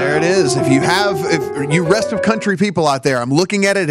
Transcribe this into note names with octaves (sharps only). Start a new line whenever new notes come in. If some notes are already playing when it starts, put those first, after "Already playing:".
Already playing: F#4
G4
F#4
F4
E4
F4
F#4
G4
G4
G#4
G#4
A4
B4
C#5
D5
C#5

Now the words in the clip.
There it is. If you have, if you rest of country people out there, I'm looking at it.